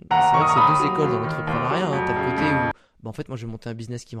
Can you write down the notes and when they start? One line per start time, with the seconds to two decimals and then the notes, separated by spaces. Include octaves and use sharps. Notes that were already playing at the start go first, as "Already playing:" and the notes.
0.11 D#2 F#5 A#5
0.33 D#3 C#6
0.41 D#6
0.48 A#5 C#6
0.56 D#2 B5 D#6
0.80 F#3
1.02 D#2
1.24 D#3
1.47 D#2
1.71 F#3
1.93 F2
2.16 C#3
2.38 F2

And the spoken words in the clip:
c'est vrai que c'est deux écoles dans l'entrepreneuriat. Hein. Tu le côté où, bah, en fait, moi, je vais monter un business qui me